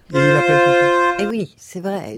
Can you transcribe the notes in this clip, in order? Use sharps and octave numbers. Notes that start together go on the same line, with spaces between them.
F4 C5